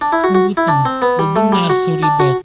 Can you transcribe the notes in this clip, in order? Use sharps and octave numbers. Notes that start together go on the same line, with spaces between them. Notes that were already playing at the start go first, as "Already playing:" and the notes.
D4
E4
F#4
F#4
E4
D4
C4
B3
G3
A3
G3
F#4
D4
F#4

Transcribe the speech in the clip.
kambutan ko benar suribat.